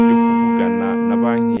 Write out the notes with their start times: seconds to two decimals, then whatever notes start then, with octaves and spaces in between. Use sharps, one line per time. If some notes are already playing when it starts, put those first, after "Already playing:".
Already playing: A#3